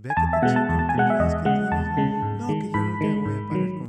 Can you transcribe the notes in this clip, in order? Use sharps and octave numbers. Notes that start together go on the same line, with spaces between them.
G#5
E2 A5
E5
B2 G#3 F#5
A5
E2
A5
G#5
B2 G#3 F#5
E5
E2 D#5
C#3 G#3 F#5
E2 A5
C#3 G#3
G#2
D#3 G#3
G#2 B5
D#3 G#3
G#2
D#3 F#3